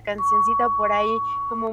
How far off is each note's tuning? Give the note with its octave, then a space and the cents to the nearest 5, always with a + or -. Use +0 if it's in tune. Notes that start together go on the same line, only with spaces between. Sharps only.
C#6 +20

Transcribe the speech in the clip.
cancioncita por ahí como